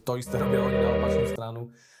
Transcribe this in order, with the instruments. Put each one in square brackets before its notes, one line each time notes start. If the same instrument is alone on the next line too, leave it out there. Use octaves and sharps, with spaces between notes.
[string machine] D#2 G3 A#4 B4 C#5 D#5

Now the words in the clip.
to isté robia oni na opačnú stranu.